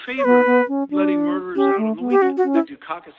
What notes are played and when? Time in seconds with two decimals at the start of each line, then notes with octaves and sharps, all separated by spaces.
0.18 C#5
0.24 B3 B4
0.46 B3
0.68 C#4
0.91 D4
1.55 C#4 G4
1.77 A3
2.00 B3
2.11 G4
2.21 C#4 F#4
2.37 F#4
2.44 C#4
2.54 E4